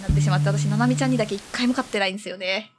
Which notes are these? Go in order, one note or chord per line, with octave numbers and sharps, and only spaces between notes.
D3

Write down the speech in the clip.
なってしまって、私、ななみちゃんにだけ1回も勝ってないんですよね。